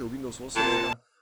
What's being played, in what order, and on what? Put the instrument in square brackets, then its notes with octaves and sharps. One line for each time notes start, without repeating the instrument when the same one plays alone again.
[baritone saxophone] A#2 [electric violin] A5